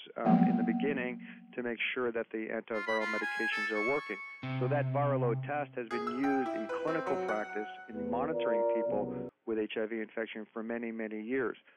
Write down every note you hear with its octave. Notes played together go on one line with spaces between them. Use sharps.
F3 F#3 G#3 A#3 B3
F4
B5
F4
G#5
A4
C#6
C3
G#4
E6
G5
E4
B4
C4
F#3
F#5
E2 C3 B3
F4 A#4 D5
C2 C#3 F#3 B3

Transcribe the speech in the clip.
um, in the beginning to make sure that the antiviral medications are working. So that viral load test has been used in clinical practice in monitoring people with HIV infection for many, many years.